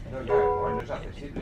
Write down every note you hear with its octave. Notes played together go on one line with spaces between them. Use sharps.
G#4 B4 F#5 B5